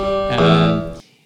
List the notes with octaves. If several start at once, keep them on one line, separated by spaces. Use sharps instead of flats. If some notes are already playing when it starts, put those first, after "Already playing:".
Already playing: G3
E2